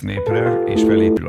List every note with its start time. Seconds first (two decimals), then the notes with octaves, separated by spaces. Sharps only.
0.17 B4
0.27 F4 A4
0.36 G4
0.46 F4
0.75 A3 E4 A4